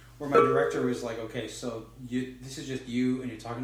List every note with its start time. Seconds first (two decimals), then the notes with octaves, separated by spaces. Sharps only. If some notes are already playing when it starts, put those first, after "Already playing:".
0.35 G#4 A#4